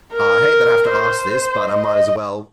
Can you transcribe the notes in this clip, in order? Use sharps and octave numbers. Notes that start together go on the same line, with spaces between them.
A#4
C5
D#5